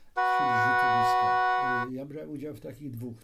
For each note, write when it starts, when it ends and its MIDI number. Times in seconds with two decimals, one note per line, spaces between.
0.17 1.83 66
0.17 1.83 71
0.17 1.83 78